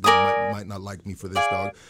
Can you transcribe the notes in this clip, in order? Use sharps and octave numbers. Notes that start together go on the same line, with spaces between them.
A#4 D5 G#5 D#6
G#4 D5 F5 G#5